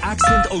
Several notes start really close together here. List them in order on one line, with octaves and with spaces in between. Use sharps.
E6 F5 A6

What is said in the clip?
Accent o